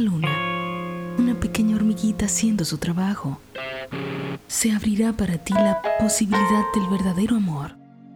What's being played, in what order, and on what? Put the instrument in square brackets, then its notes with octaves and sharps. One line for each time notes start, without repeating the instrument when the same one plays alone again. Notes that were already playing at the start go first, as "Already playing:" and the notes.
[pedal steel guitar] F3 C#5
[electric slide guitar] C5 E5
C#3 F3 C#4 G4 G#4
[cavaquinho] E4 B4
G#4 D#5 E5
A4 A#4 C5 A#5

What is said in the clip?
luna, una pequeña hormiguita haciendo su trabajo. Se abrirá para ti la posibilidad del verdadero amor.